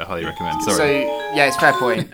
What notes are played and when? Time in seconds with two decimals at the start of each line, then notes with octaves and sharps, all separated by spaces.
0.24 G#5
0.36 A5
0.51 D#4
0.69 A4
0.81 D5
0.95 A#5
1.08 G#5
1.20 G#4
1.33 F5
1.46 C6
1.58 C6
1.74 F#4